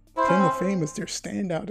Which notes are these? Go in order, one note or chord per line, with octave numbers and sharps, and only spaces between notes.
E4 C5
C#4
C4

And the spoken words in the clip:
claim the fame is their standout.